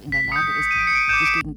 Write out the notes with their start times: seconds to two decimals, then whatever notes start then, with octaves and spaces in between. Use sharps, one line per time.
0.12 B6
0.32 D#6 G6 C#7
0.71 D#7
0.79 D7
0.87 C#7
0.95 D7
1.09 D6 G6 E7
1.25 D7